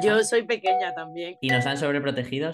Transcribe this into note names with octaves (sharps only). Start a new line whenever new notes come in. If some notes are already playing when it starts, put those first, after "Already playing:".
Already playing: B4 F#5
B4 F#5
B4 F#5 B6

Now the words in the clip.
Yo soy pequeña también. ¿Y nos han sobreprotegido?